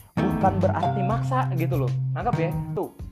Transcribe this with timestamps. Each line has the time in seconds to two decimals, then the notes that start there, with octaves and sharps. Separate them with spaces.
0.17 E2 D#3 A3
0.41 G2
0.83 C3 F5
2.33 D#3